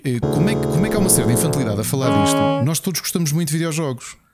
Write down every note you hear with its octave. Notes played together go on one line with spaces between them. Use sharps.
D#1 D2 C#3 A3 D4 E4 G#4
A#2 F3 B3
D#3 G#3 C#4 C#5